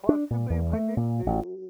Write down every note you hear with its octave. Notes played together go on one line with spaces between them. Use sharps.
D4
A#2
E2
A3
A#2
A1